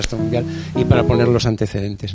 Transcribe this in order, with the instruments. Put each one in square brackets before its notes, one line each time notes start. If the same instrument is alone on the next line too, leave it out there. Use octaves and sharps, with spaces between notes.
[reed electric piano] F#2 D#3 F#3 E4
F#2 D#3 F#3 B3 D#4 F#4
E4 G#4
G#4 B4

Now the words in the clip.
astromundial y para poner los antecedentes.